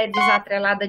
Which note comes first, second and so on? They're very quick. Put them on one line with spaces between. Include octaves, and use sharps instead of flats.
C6 F#5 C#6